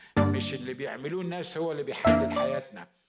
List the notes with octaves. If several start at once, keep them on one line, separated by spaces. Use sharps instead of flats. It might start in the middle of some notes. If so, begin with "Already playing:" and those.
G2 D3 G3 A#3 D4 D5
F2 E3 A#3 D4 E5
D5